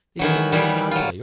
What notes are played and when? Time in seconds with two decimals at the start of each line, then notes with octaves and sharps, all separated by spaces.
0.19 D#3 E3 F#3
0.52 D#3 E3 G3
0.91 F#3 F4